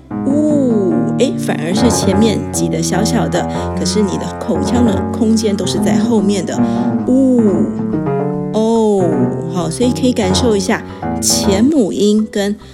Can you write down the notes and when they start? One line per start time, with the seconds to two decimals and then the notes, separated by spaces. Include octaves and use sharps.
0.11 G#2 B2
0.30 A2
0.50 A2 E3
0.70 A#2
0.91 A#2 D#3
1.32 D3
1.71 A2 C#3
1.77 E2
1.82 F2
1.92 F#2
2.02 G2
2.12 F#2 D3
2.53 E2 E3
2.94 E2
3.34 E2
3.55 F2
3.74 F#3
4.55 F#2 G#3
4.65 F2
4.76 F#2
4.86 G2
4.96 F#2 A3
5.36 A3
5.63 C3
5.76 B2 G#3
5.90 A#2
6.03 A2
6.17 G#2 G#3
6.53 B2
6.57 A#2 G3
6.76 B2
6.83 A#2
6.90 A2
6.98 G#2
7.38 A2 G#3
7.46 G#2
7.54 A2
7.79 A2 F#3
7.93 D#3
8.06 C#3
8.19 D3
9.00 C3 F#3
9.12 B2
9.22 C3
9.41 E3
9.82 F#2 D#3
10.22 F#2 D3
10.30 F2
10.37 F#2
11.02 E2 A2
11.30 E2
11.43 F2